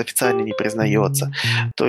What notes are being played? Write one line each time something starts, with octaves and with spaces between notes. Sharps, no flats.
G4
C5
C#3
A#2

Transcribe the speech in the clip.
официально не признается. То